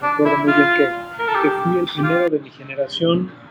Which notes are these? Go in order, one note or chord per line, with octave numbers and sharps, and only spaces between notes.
D4
E4
F4
A#4
A4
G4
G4
F4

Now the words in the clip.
Recuerdo muy bien que, que fui el primero de mi generación,